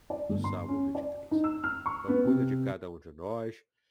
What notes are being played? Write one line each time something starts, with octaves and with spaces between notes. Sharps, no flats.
D5
G1
C6
C#4
D5
D#4
E6
F6
C#6
B3
C3